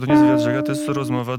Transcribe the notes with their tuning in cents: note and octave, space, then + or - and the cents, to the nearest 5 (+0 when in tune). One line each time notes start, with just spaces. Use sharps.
D4 +40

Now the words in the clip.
to nie jest wywiad rzeka, to jest rozmowa